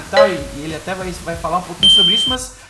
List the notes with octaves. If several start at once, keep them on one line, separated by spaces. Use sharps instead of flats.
C#5
G7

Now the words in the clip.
e tal, e, e, ele até vai, vai falar um pouquinho sobre isso, mas